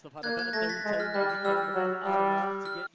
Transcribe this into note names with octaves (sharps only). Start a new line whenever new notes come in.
A#3 F#6 G#6
F#6 G#6
A3 G#6 A#6
A#6
A6 B6
G#3
F6
G3 F#6
F6
G3 E6
F#3
G3
F6